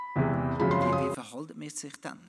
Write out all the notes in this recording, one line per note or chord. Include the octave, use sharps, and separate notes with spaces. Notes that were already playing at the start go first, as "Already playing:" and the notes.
Already playing: B5
E2 C3 E3 G#3
F#2 C#3 F3 G#3 B5
C6
C6
D#6